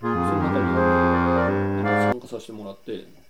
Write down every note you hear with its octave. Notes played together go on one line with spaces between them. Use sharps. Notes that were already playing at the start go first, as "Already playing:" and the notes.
A#2 F4 G#4
F2
G2
F2 G4 A#4
G2
F2
G#4 C5
A#4 D5
G#4 C5
A#4 D5
G2
G#2 D5 F5